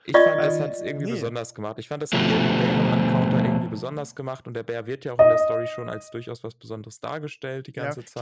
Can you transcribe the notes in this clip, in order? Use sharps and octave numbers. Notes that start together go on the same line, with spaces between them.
F4 D5 D#5 C#6
B2 F3 A3
D#5